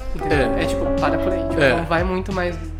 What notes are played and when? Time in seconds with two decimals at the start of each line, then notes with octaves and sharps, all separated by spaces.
0.21 G4
0.42 C#4
0.64 C#4
0.86 C#4
1.07 E4
1.27 E4
1.50 E4